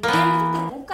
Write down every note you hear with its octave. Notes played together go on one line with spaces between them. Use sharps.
E3 A#3 B3